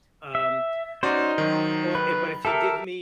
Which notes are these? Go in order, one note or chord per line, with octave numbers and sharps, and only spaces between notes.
E5
C#4 D#4 F#4 C5 D5
D#3 F#3
B4
G4 A4 A#4 E5 A5